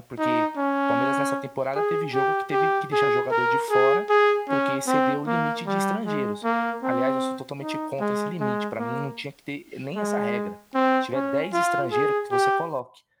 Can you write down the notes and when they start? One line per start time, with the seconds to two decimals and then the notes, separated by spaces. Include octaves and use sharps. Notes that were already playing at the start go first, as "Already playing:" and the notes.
0.18 D#4
0.57 C#4
1.75 G#4
2.13 G4
2.52 G4
2.92 G#4
3.31 A#4
3.70 G#4
4.09 G#4
4.49 C#4
4.87 C4
5.26 A#3
5.66 G3
6.05 G#3
6.44 A#3
6.83 C4
7.62 D#4
8.00 G#3
8.40 G#3
8.79 A#3
9.96 G#3
10.75 C4
11.14 C#4
11.53 F4
11.92 G#4
12.31 G4